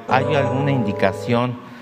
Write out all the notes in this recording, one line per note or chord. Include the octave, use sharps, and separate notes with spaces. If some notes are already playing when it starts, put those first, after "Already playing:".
G#2 G#3 B3 A4 C#5
B4 D5
G#4 B4
G#4 B4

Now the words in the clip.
¿Hay alguna indicación